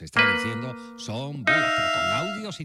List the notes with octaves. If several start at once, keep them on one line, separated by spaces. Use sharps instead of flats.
A#3 B4
D#4 E5 F5